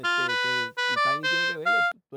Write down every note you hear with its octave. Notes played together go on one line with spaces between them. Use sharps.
F4
B4
B4
D5
C5
F5